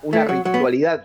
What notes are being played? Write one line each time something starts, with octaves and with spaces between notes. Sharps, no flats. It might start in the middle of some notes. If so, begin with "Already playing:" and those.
A3
F#3
F#3
B3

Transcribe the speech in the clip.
una, ritualidad